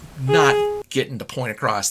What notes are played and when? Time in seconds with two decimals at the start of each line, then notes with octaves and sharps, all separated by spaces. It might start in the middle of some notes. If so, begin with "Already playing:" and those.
0.29 G#4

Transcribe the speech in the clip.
not getting the point across.